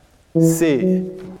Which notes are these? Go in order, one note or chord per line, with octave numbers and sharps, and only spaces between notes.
E3
F#3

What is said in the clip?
c'est